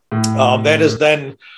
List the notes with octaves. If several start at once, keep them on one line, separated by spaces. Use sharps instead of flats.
A2